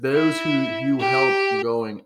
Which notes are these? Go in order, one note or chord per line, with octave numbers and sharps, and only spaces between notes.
E4
G4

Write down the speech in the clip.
those who you help going